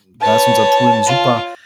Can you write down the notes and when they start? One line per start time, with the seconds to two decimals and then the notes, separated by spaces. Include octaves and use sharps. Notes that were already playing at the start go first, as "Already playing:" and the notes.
0.22 B4 C#5 A5
1.07 F4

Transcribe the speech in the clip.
da ist unser Tool ein super